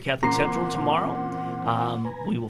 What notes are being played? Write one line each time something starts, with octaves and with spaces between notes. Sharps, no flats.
A#2 C#3 E3 C4 F#5 A#5 C7
B4 G#5 A#5